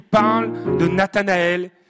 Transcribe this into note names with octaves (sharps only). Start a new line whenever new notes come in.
A#2 F3 A#3 D#4
E2 C#3 F#3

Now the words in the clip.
parlent de Nathanaël